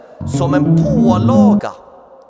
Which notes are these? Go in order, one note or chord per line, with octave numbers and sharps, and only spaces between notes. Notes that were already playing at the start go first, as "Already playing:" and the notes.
F#1
C#3
D3
E3
D2
A#3
G#2
A#2
G#3